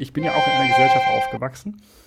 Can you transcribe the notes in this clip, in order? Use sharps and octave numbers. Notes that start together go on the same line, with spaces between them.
C5 G5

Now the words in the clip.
Ich bin ja auch in einer Gesellschaft aufgewachsen